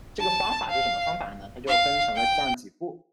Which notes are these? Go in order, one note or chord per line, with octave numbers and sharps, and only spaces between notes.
A5
F5
F5
G5